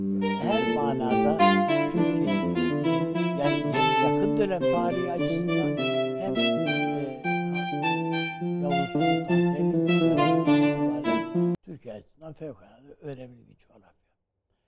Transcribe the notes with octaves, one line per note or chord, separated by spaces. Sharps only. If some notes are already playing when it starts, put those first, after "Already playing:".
Already playing: G2
A#4
A#2
A2 A4
C3
A#2
A#2
C3
A#2
A2 G4
G2 F4
D3 E4
F3
E3 D4
E3
G2 E4
F2
E2 F4
D3
E3 E4
E3
F3 E4
D3 E4
D3
C3 A4
D3
C3 C5
A#2
C3 D5
D3 D5
E3
F3
E3 D5
D3
C3 E5
C3
A#2 E5
E3
D3 G5
F3 G5
G5
D3
E3 A5
G5
F3
F5
D3
E3 F5
F3 A5
F3
E3
F3 E5
E3
D3 F4
E3
D3 D4
A#2 E4
F3